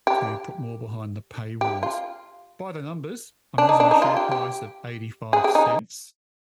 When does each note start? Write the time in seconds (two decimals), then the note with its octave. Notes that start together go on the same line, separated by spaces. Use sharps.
0.07 G4
1.61 G4
1.83 F4
3.58 D4
3.69 D#4
3.80 D4
3.91 D#4
4.02 F4
4.17 G4
4.32 G4
5.33 G#4
5.44 G4
5.55 D#4